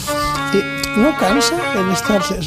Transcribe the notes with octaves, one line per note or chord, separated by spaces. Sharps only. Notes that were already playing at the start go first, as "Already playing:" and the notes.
D4
C#4
A3
A#3
C#4
A#3
A#3
C#4
A#3
A#3
C#4
D4